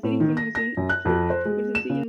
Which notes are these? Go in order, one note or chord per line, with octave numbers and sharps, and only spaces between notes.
A2
D#3
A#6
A#6
F#2
F#6
F2
C5
G#3
E7
C#3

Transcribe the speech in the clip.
ser información súper sencilla,